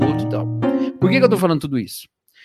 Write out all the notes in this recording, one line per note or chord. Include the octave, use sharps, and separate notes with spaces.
A#2 D#4 D5 F#5 G5
A#3 C4 C#4 F4 C5 G5
C3 F#3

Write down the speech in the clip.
outro e tal. Por que, que eu estou falando tudo isso?